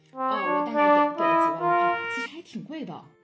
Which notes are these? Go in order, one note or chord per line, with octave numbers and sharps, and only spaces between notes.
C4
C#5
D4
D4 D5
E4 D#5
F4 A#4